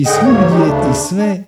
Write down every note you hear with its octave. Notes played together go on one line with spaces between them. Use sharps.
G#2 D3 G#4 D#5 F#5 G5
D2 G#2 A#3 C#5
D#3 F#3 G#3 D#4 G4
D2 C#3 A3 D4
D4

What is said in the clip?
i svugdje i sve